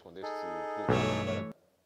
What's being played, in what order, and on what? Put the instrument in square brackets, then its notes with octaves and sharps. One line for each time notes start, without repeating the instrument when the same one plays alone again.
[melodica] D#4 G#4 A4
[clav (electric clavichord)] B1 [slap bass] G2 [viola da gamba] E3 A3 C#5